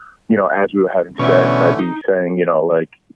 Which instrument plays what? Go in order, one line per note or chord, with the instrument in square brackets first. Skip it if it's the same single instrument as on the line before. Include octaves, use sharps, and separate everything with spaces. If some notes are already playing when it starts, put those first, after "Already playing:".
[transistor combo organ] B2 C#4 [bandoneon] D3 E3 A3 [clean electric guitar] C#5 D5 E5
[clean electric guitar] D#4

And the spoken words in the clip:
you know, as we were having sex, I'd be saying, you know, like,